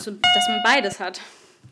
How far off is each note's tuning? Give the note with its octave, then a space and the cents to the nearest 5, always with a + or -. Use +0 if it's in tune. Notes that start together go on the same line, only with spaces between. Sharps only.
F#5 -45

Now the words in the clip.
zu, dass man beides hat.